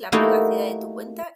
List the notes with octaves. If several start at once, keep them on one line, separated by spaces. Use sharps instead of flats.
A3 A#3 D#4 E4 F#4 G4